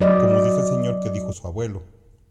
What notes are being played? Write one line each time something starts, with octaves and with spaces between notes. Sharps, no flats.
F#3 D5 D#5